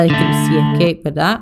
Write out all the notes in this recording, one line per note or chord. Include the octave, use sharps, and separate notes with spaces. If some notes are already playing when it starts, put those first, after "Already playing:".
D3 A3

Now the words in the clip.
si es que, ¿verdad?